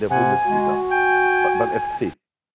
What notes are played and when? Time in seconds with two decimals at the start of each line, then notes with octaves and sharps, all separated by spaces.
0.10 C3 F#5 G#5
0.47 G#3 F#4
0.91 G5 G#5